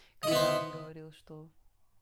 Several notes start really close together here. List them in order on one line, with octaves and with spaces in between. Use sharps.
D#5 E4 B3 C5